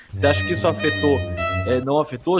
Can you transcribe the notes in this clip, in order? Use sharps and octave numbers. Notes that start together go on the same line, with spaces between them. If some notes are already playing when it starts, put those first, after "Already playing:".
G2
F#2 D#5
G2
A2
G2
G#2
G2 D#5
F#2
F2
F2 E5
F#2